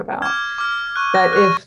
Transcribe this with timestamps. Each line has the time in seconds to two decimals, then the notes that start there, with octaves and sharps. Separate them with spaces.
0.22 D6 F6 G#6
0.58 D6 F6
0.96 C#6 F#6
1.15 A#6
1.33 C#6 F#6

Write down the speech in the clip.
about. But if